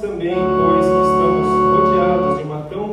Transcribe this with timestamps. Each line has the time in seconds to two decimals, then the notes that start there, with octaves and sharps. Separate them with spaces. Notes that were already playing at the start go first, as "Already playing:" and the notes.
0.29 D2 F#3 F#4 C#5 F#5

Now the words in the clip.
também, pois que estamos rodeados de uma tão